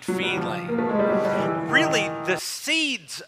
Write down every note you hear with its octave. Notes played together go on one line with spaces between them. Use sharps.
F#3
G3
F3
A#3
A3
G#3
G3
F#3
G3
E3
D#3